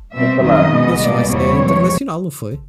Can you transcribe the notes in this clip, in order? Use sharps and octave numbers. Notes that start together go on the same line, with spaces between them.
B2 G3 C4 E5
F#2 D#3 F#3 D#5
B2 G#3 B3
B2 G3 A#3 D5
E2 B2 G3 C4 E4 C#5
C3 F3 G#3 C4